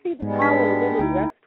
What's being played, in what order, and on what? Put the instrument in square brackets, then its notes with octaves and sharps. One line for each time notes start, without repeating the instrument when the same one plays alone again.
[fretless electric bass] G#2 [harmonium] G3 G#3 B3
[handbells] D4 B6
[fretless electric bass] D2 [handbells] D#4 E4 G5